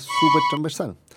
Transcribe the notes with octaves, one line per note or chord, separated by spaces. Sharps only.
B5 C#6